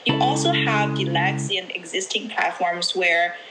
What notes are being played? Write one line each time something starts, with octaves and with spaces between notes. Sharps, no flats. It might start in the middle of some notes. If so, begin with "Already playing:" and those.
C#2 C#3 E4 A4 A5 B5